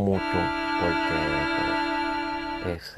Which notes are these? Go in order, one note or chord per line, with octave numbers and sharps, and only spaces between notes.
D4 E4 F6